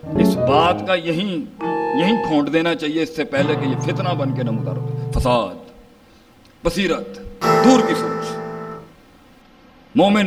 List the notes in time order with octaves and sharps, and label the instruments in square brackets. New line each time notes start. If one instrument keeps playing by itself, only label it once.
[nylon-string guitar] D#3 D4
F#3 A3 C#4 F4 G#4
B2 D#5
B2 G#4 A5
G#2 G#3 F#5 G5
[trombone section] D2 G2 A#4 [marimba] F3 E4 [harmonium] G#5 A5
[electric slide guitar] B2 D3 F3
[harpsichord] A#2 E3 G3 A3 C4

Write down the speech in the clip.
اس بات کا یہیں یہیں گھونٹ دینا چاہیے اس سے پہلے کہ یہ فتنہ بن کے نمودار ہوتے فساد، بصیرت، دور کی سوچ۔ مومن